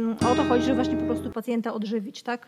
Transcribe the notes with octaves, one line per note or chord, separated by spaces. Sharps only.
F2 C3 D#3 G#3 D#4